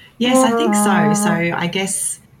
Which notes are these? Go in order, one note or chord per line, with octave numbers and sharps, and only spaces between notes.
C#4
C4
A#3
G#3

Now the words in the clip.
yes, I think so. So I guess